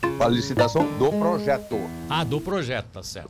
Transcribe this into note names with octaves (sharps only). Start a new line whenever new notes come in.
C#3 F4 A6 E7
A2 D5 A#5
D#2 D3 D4
G#3
E2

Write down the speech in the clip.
A licitação do projeto. Ah, do projeto, tá certo.